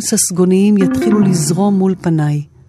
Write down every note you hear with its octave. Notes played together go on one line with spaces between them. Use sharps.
C4
C4
F4
A3
D3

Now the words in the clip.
ססגוניים יתחילו לזרום מול פניי.